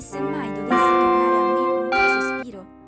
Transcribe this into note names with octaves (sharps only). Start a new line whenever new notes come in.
D3 G3
B3 F4 C5 D6
C4 G4 G5 F6